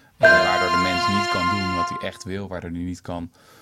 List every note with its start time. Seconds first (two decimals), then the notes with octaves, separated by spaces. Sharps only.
0.23 F4 E5 C6 F6 G6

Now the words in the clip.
eh, Ja. Waardoor de mens niet kan doen wat hij echt wil, waardoor hij niet kan